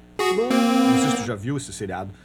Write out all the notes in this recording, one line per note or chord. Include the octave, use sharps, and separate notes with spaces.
F#4 G#4
A#3 C4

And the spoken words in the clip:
Bom, Não sei se tu já viu esse seriado.